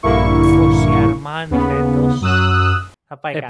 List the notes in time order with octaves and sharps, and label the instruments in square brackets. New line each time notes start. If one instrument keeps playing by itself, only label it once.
[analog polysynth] A#1 G2 D3 A#3 E4 C#6
D#2 C#3 B3
F#2 F#3 D#6 E6 F#6